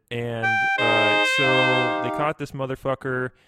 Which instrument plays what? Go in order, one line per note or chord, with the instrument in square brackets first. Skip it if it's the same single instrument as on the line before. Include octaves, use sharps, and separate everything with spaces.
[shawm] G5
[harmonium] D#4 G#4 D#5 [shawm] C5
[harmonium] D#4 G4 F5